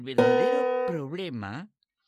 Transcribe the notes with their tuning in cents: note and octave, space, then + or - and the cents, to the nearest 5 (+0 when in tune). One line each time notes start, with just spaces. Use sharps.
B3 +30 A#4 +5